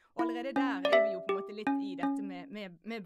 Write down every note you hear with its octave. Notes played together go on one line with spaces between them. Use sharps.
E4
C#4
D5
G4 E5
G4
C#4
C#4